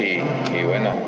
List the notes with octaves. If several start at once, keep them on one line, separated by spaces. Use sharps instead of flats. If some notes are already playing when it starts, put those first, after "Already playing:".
C3
D3
C3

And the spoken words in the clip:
y, bueno,